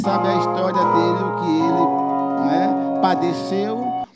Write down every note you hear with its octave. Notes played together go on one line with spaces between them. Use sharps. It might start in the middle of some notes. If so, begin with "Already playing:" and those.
A#2 F3 G#3 G#4
B4
A#2 G#3 A#4
C#3 F#3 B4
B4
D#5
F5
D#5
F5
C#3 F#3 D#5
F5
D#5
C#5
B2 F#3
F#5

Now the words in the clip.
sabem a história dele, o que ele né, padeceu,